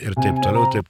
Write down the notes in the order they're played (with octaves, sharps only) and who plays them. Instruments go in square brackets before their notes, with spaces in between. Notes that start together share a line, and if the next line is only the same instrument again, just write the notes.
[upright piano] C3 [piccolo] G#5
[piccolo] G#5
[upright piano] C4
[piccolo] A#5